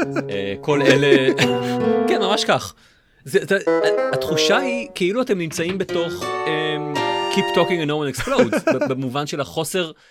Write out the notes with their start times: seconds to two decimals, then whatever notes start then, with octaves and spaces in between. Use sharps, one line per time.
0.01 C#3
0.70 C#3 B5
1.42 B2 B3 G4 F7
1.80 A3 A#3
3.67 E3
3.81 G#3
3.97 C4
4.11 C3
4.28 D#3
4.51 F#3
5.89 F3
6.21 F#4 A4 D5
6.95 G3 D4 F4 A#5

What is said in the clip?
אה, כל אלה כן ממש כך. זה, זה, התחושה היא כאילו אתם נמצאים בתוך um, Keep talking and no one explodes במובן של החוסר